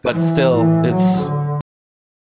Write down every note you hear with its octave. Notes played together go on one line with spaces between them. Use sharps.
E3
A2 E3
F#3
D3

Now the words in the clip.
but still, it's